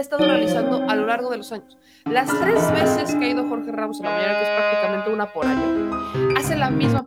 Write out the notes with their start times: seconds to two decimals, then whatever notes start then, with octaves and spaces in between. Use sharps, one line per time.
0.19 F#3 D#4 C#5 D5 D#6 G7
0.47 F3
0.59 C4
2.06 D3
2.27 C#3 D4 B5 F6
2.40 A#1 C3
2.56 E2 D3 D#4 A4 A#4 B5
2.68 G#2 C3
2.80 G#3 C4 F4
3.09 D4
4.04 G#3
5.42 C4
5.57 E4
5.75 G#3
5.92 D#6
6.14 C3
6.30 D7
6.44 C#2
6.70 D#3
6.83 A#2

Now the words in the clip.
estado realizando a lo largo de los años. Las tres veces que ha ido Jorge Ramos a la mañana, que es prácticamente una por año, hace la misma